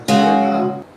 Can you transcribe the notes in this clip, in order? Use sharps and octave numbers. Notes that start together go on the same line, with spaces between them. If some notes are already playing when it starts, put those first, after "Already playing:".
C#3 G#3 F#4